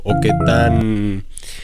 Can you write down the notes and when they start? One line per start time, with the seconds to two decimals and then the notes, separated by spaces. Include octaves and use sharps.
0.09 F2 C#3 E3 F5
0.29 F5
0.40 F2 C#3 E3 E5